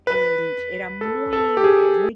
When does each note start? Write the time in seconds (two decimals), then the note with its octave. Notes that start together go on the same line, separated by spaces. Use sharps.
0.07 B4
1.01 A4
1.33 A4
1.57 G4
1.64 G#4